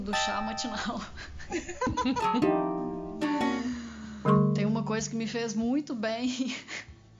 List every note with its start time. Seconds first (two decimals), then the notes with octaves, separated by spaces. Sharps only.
0.13 D#5 G5 A5 D#6 E6 A6
2.20 F#3 G#4 A5
2.42 F3 D#4 E4 G4
3.21 F#3 D4
3.41 A#3 C#4 F#4
4.25 D3 G3 A3 G#4 C6 C#6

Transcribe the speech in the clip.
do chá matinal. Tem uma coisa que me fez muito bem,